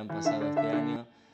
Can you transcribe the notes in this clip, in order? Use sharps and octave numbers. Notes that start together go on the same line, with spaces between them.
E3
D3 E5
D3 D5
D3 E5
D3